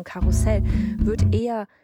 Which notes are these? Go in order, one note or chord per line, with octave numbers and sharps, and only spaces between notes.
G#1 D2
D2 G3
D2 D4
F#2 G#3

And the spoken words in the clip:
ein Karussell, wird eher